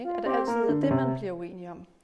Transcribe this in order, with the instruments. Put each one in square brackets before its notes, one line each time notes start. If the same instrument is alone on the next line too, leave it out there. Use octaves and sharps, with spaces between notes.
[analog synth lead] F4
[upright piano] C4 [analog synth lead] G4
[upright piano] A#3 [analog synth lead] A#4
[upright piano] D3
D3
C3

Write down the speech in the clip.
Ikke? At det altid er det, man bliver uenig om.